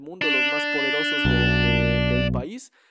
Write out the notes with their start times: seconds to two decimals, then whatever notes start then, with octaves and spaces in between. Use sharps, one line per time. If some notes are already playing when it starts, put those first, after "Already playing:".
0.22 D4
1.25 B1